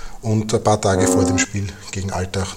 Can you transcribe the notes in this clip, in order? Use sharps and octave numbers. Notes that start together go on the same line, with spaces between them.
F#2 C4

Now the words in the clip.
Und ein paar Tage vor dem Spiel gegen Altach.